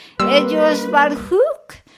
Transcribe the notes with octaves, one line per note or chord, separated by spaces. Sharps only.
G3 A#3 B4 C6 E6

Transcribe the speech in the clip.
Är jag svartsjuk?